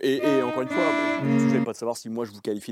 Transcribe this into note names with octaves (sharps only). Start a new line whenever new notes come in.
D#4
D4 E4
C#3 A#3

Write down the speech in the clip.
Et, encore une fois, le sujet n'est pas de savoir si moi je vous qualifie